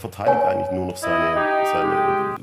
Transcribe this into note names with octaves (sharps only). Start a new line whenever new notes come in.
C#5 G#5
E4 D#5
D#4 G4
G#3 G4